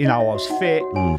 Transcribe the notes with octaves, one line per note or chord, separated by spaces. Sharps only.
D#4 D#5
C#5 E5
F#4
D#4 F#5
C#5 F#5
F#4
C#5 G#5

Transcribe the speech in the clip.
You know, I was fit,